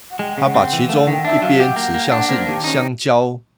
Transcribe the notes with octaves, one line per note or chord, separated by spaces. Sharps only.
F#5
G#3 G5
C#3 F#5
C4
E3
A3 F5
F#5
D#3
G5
D4 E5
F#3 F5
G4 F#5
A#3
A#3
D4
A#3 C5
D#3 G4
C#4 D#4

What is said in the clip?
他把其中一边指向是以相交